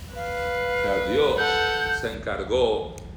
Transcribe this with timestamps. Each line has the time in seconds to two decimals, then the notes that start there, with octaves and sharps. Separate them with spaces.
0.15 B4 F5
1.37 A4 F#5 G6